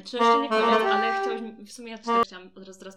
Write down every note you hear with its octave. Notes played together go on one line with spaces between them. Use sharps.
A#3
A3
A#3
A3
G4
A#3